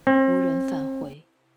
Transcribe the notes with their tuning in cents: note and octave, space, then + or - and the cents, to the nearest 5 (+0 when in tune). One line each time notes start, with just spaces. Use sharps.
C4 +35